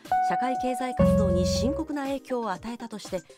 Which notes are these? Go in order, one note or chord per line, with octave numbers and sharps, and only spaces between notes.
F#5
F1 C2 F3 G3 C#5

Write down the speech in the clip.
社会経済活動に深刻な影響を与えたとして